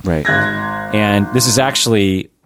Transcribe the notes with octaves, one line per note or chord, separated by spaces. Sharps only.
G#1 F#6 G#6 A#6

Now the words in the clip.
Right. And this is actually